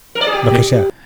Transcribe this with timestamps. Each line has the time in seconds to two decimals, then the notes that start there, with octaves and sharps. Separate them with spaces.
0.15 A#4
0.21 D5
0.27 G#4
0.32 G4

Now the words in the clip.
בקשה.